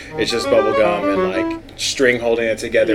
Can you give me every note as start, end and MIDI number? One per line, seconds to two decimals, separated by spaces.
0.11 0.23 51
0.30 0.40 67
0.44 0.54 61
0.56 0.71 67
0.72 0.79 73
0.83 0.97 53
1.02 1.12 62
1.15 1.26 54
1.33 1.54 64